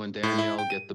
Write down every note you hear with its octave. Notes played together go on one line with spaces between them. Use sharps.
A2
E4
G5
D#7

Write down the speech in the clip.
and Danielle, get the